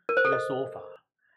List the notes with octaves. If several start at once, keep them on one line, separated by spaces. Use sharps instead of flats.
A#4
C5
A4
D#5